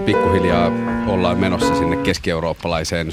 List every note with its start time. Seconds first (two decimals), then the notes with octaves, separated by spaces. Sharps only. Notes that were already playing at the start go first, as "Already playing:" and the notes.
Already playing: G3
0.13 A#3 B4
0.50 A#2
0.87 A#2
1.24 A#2
1.61 C#3 B4